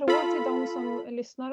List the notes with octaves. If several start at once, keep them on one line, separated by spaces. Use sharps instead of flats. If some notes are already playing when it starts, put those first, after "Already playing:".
F4 A4 B5